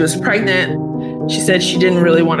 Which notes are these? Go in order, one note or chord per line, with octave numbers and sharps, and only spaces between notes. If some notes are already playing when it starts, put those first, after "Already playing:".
Already playing: C3 D#3
F#3
C3
D#3
B3
D#3
F#3
B3
F#3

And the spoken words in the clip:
was pregnant. She said she didn't really want